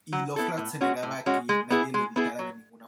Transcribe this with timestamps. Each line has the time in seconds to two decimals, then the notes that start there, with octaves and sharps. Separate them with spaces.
0.13 F#3
0.36 B3 E4 A4
0.58 A2
0.81 G#3 C#4 F#4
1.03 A2
1.26 G#3 C#4 F#4
1.49 G#3
1.70 B3 E4 G#4
1.94 G#3
2.16 B3 E4 G#4
2.39 F#3